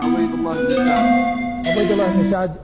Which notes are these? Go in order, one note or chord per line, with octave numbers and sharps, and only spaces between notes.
B3 E4
A3
B3
C4 B4
B3
C5
B3
F5
A3
B3
E5
F4
E4
G3